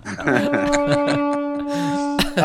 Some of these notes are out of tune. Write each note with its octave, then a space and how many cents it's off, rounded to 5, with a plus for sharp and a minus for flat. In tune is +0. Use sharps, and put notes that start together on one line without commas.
D4 -30
D4 -45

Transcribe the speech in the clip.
You know.